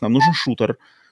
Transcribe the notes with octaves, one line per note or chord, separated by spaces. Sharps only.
A5